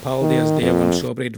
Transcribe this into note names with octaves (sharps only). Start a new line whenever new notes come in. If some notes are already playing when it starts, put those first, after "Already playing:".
D#3
F2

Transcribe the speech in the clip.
paldies Dievam, šobrīd